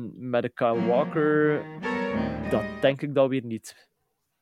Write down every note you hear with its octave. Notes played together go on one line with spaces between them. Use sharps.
C3 F3 F#3 A#3
D#3
D#3
F#3 G3 B3 A4 A#4 C#5
D2 A2 D#3 C4
G3 G#3 D#5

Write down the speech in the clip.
met de Kyle Walker? Dat denk ik dan weer niet.